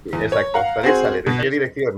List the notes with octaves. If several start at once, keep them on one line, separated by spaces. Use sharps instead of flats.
E2
C#5
F5 F#5 A#5
C4 F#4 G#4 C5
B2